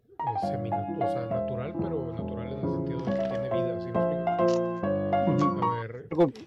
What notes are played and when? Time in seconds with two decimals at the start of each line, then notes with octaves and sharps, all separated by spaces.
0.19 A#5
0.27 G#5
0.35 G5
0.42 G1 C#5 F5
0.72 F5 G#5
0.87 G2 E3
1.01 C#5 F5
1.31 E1 C5 E5
1.74 E2 E3
2.19 E1
2.63 E2 C#3 F3
3.07 C2 C#5
3.19 E5
3.31 C#5
3.51 A#2 F3 C5 E5
3.95 A#1 C5 E5
4.27 F5
4.39 A#2 F3 C5 E5
4.83 G1 C#5
5.12 C#5 F5
5.27 G2 F3
5.41 C#6
5.62 A#5 C#6